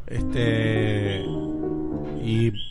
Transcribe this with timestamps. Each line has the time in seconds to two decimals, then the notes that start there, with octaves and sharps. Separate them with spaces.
0.17 D#3 C4
0.39 D#2
0.47 D4
0.61 D#2
0.76 F#4
0.83 D#3
1.04 D#3 G4
1.26 D#2
1.34 D#4
1.48 D#3
1.63 F#4
1.70 D#3
1.92 D2
2.14 D3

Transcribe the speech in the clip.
Este, y